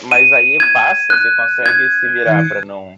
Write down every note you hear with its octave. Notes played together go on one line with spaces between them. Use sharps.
D#7
G#6
F#6
G#6